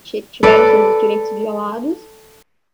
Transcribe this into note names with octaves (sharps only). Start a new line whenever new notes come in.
A4 B4 D5